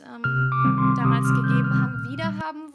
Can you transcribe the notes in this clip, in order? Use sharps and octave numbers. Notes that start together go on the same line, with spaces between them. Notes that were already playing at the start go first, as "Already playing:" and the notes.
C3 F6
D6
D#3 G3 C4
C6
C3 D#6
F6
D#3 G3 C4 G6
F6
A#2
G3